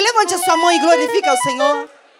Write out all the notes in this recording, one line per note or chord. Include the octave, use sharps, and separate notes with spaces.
F4
F#5
B5
G#5
B4
A#4
F#5
B5
D5
A#4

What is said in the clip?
Levante a sua mão e glorifique ao Senhor.